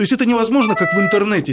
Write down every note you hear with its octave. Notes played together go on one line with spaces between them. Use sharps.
D6
A5
E5